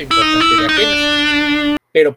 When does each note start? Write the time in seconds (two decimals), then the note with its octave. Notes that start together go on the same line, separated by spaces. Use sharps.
0.11 E4
0.22 D#4
0.40 E4
0.58 D#4
0.69 D#4
0.77 D4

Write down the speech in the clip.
e importante de Atenas. Pero,